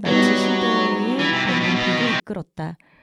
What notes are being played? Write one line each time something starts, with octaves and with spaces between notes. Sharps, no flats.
F#3 G3 B3 D#4
E3
C3
B2
B2
B2
D#3
C3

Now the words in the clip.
나치 시대의 벨름피를 이끌었다